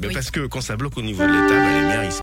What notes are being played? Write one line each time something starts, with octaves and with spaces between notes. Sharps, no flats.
D4 G4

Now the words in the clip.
Ben Parce que quand ça bloque au niveau de l'État, ben les maires, ils se